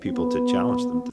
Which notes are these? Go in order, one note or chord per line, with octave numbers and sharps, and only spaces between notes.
C4
B3
B3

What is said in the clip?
people to challenge them to